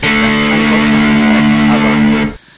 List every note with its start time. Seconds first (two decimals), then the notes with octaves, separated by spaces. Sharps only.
0.03 D3 A3